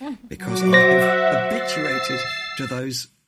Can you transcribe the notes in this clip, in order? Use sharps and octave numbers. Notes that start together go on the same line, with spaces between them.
F#3 F#4 D6
C5 E5 F#5 A#6
E6 A6 C7